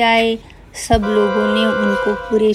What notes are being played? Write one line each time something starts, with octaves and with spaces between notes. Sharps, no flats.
B4 C5 F5 B5 D6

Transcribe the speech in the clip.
आए। सब लोगों ने उनको पूरे